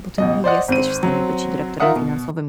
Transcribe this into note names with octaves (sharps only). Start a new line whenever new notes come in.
A1 B2 D#5
C5 D5 D#5 F#5
G#1 C4 D#7
F#3 C4
D#4 F4 A#4 E5 F#5 D#6
B2